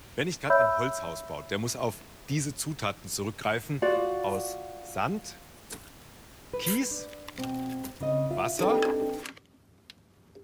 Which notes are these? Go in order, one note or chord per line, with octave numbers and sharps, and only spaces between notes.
C#5 E5 B5 E6 G6
F4 F#4 D5
B4
D4
B2 C4
C#3 C4 D#5
F4 E5
C4 D4 D#4 G4 A4 B4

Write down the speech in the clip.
Wer nicht gerade ein Holzhaus baut, der muss auf diese Zutaten zurückgreifen aus Sand, Kies, Wasser